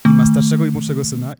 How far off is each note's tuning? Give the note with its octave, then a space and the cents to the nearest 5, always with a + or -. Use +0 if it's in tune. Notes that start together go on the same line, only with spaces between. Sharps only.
D#3 -30 A3 +0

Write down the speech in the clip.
I ma starszego i młodszego syna.